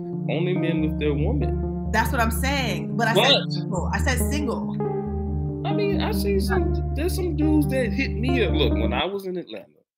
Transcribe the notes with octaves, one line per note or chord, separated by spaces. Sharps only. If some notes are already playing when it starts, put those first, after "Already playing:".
Already playing: F3 F4
D3
D3
F3 D#4
D2
D3
D2
F3 F4
F3
D2
D2
F3
D3
G#3
D3
F3
D3
F3
D#2
D#2
G#3
G#3
D3
G#4
G#3 G4
D#2
D3
D3
G3 D#4
D2
G3
D2
D2 F4
D2
D3
D2
D3 G4
G3
D2
D3
D2 F4
D2 D4
G3 D#4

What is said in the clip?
only men with their woman. That's what I'm saying. But I But said single. I said single. I mean, I see some. There's some dudes that hit me up. Look, when I was in Atlanta,